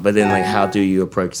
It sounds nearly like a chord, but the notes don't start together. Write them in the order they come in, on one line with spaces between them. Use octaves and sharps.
F#4 A5 G#5